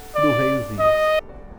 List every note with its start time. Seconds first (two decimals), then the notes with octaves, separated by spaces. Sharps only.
0.15 D5
0.79 D#5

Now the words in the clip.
do rei Uzias.